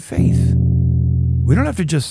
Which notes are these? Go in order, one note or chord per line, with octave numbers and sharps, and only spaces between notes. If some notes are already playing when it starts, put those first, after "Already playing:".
E2 B2 F3 C#4